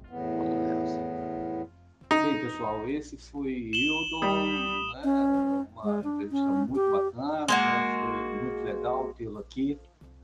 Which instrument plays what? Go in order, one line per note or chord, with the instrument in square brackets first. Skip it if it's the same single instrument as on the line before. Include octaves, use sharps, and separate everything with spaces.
[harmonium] E2 A2 B3
[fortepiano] D#4
[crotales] E7 F#7 G7
[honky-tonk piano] G3 [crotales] D#6
[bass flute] C#4
G#3
D4
C#4
G4
[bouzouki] G#3 A#3 F#4